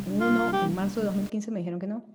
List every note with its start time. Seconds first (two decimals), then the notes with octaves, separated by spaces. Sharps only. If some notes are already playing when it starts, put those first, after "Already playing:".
Already playing: C3 G3
0.09 D4
0.20 F4
0.31 A#3
0.53 G3 G4